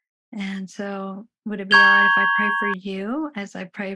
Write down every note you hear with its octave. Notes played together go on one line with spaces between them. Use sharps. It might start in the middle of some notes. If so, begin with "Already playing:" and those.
A#5 C#6 G6 G#6 F7 G7